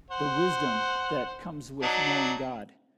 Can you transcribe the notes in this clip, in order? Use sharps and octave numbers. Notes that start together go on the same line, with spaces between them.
C5 F#5
F#3 D4 D#4